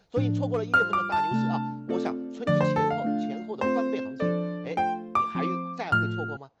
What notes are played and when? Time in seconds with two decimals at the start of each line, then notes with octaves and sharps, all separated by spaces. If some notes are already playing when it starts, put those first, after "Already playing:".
0.16 A2 F3 D4
0.74 G3 F4 C5 F6
0.93 D6
1.12 A5
1.31 C3 A3 D4
1.89 A3 C4 F4 A4 D5
2.46 D3 F3 A3 D4 D5
2.61 C5
2.76 A4
2.90 F5
3.04 A3 D4 F4
3.61 A3 C4 F4 C5
4.20 F3 D4 A4 C5 D5
4.77 A3 F4 C5 G5
5.15 D6
5.35 F3 C4 F4 C5
5.92 A2 F3 A3 F4 F6